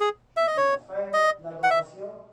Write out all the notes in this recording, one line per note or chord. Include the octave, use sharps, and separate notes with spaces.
G#4
E5
D#5
C#5
D#5
F#5
E5